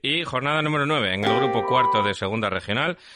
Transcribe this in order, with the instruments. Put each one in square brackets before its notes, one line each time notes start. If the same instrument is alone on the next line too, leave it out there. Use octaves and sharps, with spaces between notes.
[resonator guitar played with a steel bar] A#3 C4 G4
[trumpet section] B5